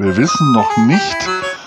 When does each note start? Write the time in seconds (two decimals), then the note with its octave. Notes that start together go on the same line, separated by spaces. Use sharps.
0.06 C5
0.28 D#6
0.57 A4
0.69 G#4
0.92 G4
1.10 E4
1.26 F#3
1.42 C#5